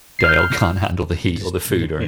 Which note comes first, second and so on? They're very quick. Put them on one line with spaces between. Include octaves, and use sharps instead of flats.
C7 F6 G6